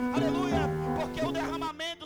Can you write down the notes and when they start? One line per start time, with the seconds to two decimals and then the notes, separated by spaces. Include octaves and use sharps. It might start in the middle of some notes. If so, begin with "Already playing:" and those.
Already playing: B3
0.16 C#3
0.51 D#2
0.86 B3
1.22 C#3